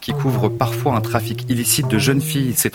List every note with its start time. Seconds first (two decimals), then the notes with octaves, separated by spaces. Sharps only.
0.10 D3
0.18 C#3
0.27 C3
0.36 B2
0.45 A#2
0.62 A#2
0.79 B2
0.91 A2
1.03 A#2
1.14 A2
1.25 A#2
1.37 B2
1.49 A#2
1.60 A2
1.72 A#2
1.83 C3
1.95 C#3
2.06 D#3